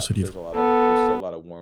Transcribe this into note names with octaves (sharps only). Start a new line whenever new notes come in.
B3 A4